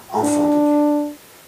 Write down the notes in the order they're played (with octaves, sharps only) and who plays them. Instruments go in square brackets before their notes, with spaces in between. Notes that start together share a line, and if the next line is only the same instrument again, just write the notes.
[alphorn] D4